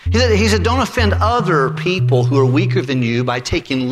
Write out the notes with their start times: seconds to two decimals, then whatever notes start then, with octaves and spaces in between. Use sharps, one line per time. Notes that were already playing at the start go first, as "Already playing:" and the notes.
0.06 F2
0.98 F2
1.39 D#3
1.99 B2